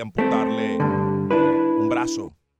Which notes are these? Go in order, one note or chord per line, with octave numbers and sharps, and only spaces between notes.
A3 C4
G2 D3
D4 E4 B4